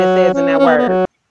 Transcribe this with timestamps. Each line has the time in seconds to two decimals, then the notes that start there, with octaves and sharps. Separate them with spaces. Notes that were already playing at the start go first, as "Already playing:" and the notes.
Already playing: F#3
0.34 C#4
0.59 C#4
0.67 B3
0.77 B3
0.88 F#3